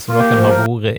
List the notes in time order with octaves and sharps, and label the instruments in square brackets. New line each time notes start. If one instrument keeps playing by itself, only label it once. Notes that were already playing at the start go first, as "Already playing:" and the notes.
[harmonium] A#3 [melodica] F4
[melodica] G4
[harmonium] F3
[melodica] G4
A#4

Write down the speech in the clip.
som noen har vært